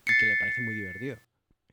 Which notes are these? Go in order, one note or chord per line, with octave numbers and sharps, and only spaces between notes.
A6 C7 C#7